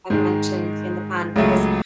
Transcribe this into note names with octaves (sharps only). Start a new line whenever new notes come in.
G#2 D#3 G#3
C#2 C#3 F#3 A3